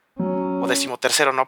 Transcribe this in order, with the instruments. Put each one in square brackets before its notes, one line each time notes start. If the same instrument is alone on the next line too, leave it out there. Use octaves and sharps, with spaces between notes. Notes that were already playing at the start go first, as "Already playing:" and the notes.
[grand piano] F#3 [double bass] C#4